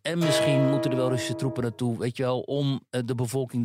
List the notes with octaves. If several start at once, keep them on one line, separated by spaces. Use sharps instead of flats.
C#3 E4 A#4 D#5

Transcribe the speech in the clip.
En misschien moeten er wel Russische troepen naartoe, weet je wel, om eh, de bevolking